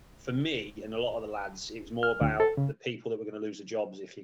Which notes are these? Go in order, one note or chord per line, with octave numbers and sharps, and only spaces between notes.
F6
D2
A4
C#3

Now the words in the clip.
for me and a lot of the lads. It was more about the people that were going to lose their jobs if you